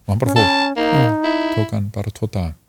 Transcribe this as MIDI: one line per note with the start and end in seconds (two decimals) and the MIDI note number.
0.24 0.35 61
0.36 0.75 61
0.36 0.65 81
0.76 1.06 58
0.76 1.54 63
1.24 1.66 64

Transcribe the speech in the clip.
Og hann bara fór. Já. Tók hann bara tvo daga.